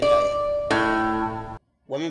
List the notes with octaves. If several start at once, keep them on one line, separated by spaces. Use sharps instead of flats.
D5
A2